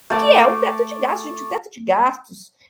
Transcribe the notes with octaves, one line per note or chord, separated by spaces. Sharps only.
A3 A5 D6